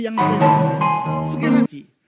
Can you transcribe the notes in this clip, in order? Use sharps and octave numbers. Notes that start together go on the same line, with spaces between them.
G#2 D#3 F#3 F#5 B5
C#2 A2 D#3 C#5 G5 A5
C2
G#5 C6
D#2
A#3 C4